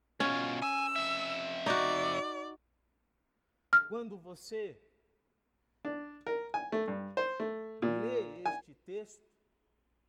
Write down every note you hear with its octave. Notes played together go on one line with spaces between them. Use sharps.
B2 C#4 F4
G#5 E6
F2 E5
D#4 F#4 D5
F6
D4
A#4
G#5
A3
G2
C5
A3
A#2
G#5